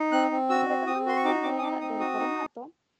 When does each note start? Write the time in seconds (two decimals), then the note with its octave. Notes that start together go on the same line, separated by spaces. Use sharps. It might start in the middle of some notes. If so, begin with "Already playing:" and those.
Already playing: D#4
0.12 C4 F#6
0.31 C4
0.50 F#4 E6
0.68 C4
0.87 C4 D#6
1.06 F#4 C6
1.16 C#6
1.25 D#4 D6
1.43 C4 D6
1.59 D#6
1.63 D#4 D6
1.81 C4 D#6
2.00 F#4 D#6
2.19 D#4